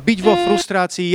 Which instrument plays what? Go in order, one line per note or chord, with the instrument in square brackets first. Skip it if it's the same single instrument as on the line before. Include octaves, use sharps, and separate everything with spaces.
[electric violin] F4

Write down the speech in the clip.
byť vo frustrácii,